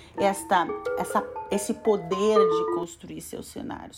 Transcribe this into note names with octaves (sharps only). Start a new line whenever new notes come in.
E4
G5
G#4
B4
C5
A5
D#5
F5
C6
A4
E4
F4